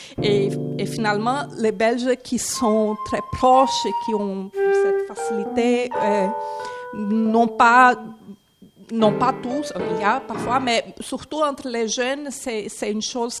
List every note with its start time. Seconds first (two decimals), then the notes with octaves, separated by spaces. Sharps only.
0.18 B2 D3 F3
2.55 C6
3.51 A#5
4.54 G4
5.17 A#4 G5
5.46 B3
5.91 G#4 B4 D5 A5 A#5
6.60 B4
7.26 A3
9.00 D#3 G3 G#3 C4 G4 A4
9.51 D5
9.79 G#3 A3 D#4 A4 B4
10.33 A#1 G#3